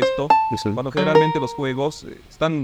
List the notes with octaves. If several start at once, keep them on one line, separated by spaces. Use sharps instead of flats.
C5
A5
F#3
A#4